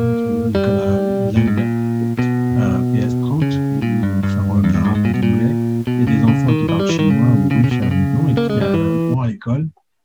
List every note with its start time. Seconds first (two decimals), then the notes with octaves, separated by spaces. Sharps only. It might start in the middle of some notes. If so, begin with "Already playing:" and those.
Already playing: A#3
0.55 G3
1.37 A#2
1.48 G#2
1.58 A#2
2.19 B2
3.42 C#3
3.82 A#2
4.03 G2
4.23 G2
4.64 E2
4.74 E2
4.85 G2
4.95 G#2
5.05 A#2
5.14 B2
5.23 A#2
5.87 B2
6.08 C#3
6.28 C#3
6.48 D#3
6.69 E3
6.80 G3
6.89 E3
6.99 D#3
7.10 C#3
7.51 C#3
7.64 C#3
7.71 B2
7.82 B2
7.91 C#3
8.37 A#3
8.50 G#3
8.61 G3
8.74 E3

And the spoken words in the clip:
euh, l'école bilingue PS30, où c'est un programme d'arabe et d'anglais. Il y a des enfants qui parlent chinois ou russe à la maison et qui vont à l'école